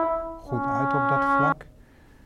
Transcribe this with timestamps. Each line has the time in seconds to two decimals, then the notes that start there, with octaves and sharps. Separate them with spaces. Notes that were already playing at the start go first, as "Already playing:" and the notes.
Already playing: E4
0.49 C#4